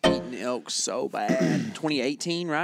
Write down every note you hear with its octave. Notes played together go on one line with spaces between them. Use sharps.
F3 D#4 F4 A4 D#5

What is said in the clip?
Eating elk so bad. 2018, right?